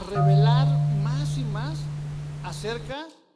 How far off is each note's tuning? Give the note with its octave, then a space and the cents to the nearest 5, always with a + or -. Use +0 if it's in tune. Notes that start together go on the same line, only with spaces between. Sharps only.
D3 +0 F5 +0 D#6 +0